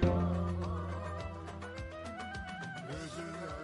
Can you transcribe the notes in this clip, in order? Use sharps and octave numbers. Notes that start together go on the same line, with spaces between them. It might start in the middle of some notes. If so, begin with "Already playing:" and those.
F2 F3